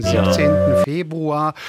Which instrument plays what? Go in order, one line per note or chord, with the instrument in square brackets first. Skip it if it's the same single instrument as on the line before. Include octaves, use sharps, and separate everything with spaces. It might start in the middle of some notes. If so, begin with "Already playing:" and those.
[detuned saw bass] F#2 [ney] E5
[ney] D5
C5
D5